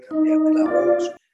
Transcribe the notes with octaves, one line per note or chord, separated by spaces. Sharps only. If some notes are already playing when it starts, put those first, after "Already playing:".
D#4
F4 D5